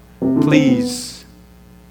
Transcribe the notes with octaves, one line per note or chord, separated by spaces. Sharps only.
C3
D3
C4
B3